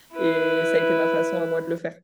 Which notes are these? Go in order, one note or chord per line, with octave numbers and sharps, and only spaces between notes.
E4 B4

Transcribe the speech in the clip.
Et ça a été ma façon à moi de le faire.